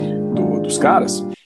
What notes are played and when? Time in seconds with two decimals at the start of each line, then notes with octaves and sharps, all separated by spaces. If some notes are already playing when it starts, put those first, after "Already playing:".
Already playing: G#2 D#3 G#3 D4 F4
0.32 G#2 D#3 G#3 D4 F4
0.78 A#2 G3 D4 F4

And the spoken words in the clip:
do- dos caras,